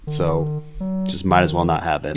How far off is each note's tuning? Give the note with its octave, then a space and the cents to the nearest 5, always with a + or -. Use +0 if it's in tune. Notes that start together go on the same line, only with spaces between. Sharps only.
D3 +45
F#3 +35
D#3 -10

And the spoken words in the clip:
So just might as well not have it.